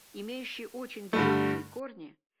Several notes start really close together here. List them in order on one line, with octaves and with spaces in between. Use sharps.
A3 G2 D3 G3